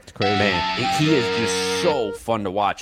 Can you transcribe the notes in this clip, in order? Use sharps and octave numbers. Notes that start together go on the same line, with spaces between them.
F#2 E5 F#5
A5
G5
A#4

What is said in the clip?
It's crazy. Man, it, he is just so fun to watch.